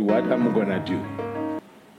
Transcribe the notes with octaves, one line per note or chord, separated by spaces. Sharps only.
F#3 D#4
B3
C#3
C#3
G#2
G#2
C#4
A#3
C#4 D#4